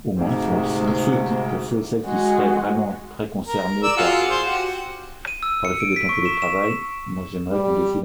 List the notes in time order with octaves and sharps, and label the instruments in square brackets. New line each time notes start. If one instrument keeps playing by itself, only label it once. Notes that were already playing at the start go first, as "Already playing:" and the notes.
[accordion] D2 G#2 C3
[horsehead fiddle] G#3 F#4
[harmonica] A#4
D5 E6
F4 F#4 G#4
C5
F#4 G4
[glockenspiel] D#7
E6
C#7
D7
B6
C#6
E7
E7
[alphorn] G3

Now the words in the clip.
au moins, si on- si- pour ceux qui, pour ceux et celles qui seraient vraiment très concernés par euh, par le fait d'être en télétravail. Moi, j'aimerais qu'on décide